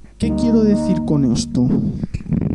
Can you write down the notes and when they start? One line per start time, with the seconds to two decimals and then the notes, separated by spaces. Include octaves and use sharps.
0.23 D2 D3 G3 A#3 D#4
0.66 D#4